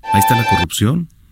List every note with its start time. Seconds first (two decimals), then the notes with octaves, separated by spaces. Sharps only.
0.10 G5 A5